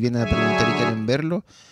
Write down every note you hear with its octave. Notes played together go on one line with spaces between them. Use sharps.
D3 F#3 G#4 C#5 E5 G#5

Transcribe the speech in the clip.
vienen a preguntar y quieren verlo.